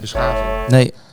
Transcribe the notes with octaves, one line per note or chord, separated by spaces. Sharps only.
F1 A2 A3 C#5